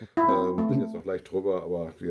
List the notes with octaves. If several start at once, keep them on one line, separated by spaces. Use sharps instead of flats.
E4
C4
A3